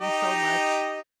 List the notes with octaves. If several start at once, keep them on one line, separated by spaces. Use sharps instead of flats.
D#4 G4 D#5